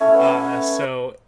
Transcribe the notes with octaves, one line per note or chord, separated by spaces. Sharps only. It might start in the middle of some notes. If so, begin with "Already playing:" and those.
Already playing: A3 C#4 E4 C#5
B3